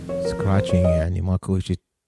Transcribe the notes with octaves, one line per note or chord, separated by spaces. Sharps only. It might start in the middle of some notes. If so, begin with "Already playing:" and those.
Already playing: F1 D#3
C#5
A#4
A#4
C5
C#5
D#5